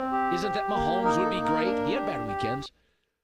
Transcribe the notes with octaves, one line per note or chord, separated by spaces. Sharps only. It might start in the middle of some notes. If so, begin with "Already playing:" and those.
Already playing: C4
G4
G4
A#3
D#4 A#4
A4
A#3
A#4
D4
G4
G4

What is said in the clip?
isn't that Mahomes would be great. He had bad weekends.